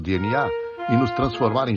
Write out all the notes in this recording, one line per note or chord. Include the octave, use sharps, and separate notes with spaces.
A#4
F4
A3 A#3 G#4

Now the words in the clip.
DNA e nos transformar em